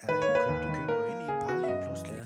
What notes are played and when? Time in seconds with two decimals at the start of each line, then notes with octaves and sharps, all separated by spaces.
0.09 D#3 B4
0.22 C#5
0.28 A#3
0.35 B4
0.49 D#2
0.68 D#3
0.88 A#3 A#4
1.08 A#3
1.28 C#3 G#4
1.48 B3 F#4
1.63 E5
1.68 F#2 D#5
1.88 E3